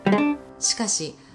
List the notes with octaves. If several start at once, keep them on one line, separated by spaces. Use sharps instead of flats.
G3
G#3
D4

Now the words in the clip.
しかし